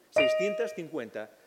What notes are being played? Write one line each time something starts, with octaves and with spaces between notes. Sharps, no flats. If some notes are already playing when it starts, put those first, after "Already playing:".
D#5 D7 F7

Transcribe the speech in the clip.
650